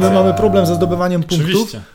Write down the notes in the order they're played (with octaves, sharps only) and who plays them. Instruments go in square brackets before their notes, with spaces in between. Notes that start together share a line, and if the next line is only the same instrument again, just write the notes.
[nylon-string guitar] G2